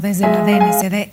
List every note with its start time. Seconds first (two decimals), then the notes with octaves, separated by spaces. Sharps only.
0.23 G#3 E5 G#5
0.52 F5
0.61 G#5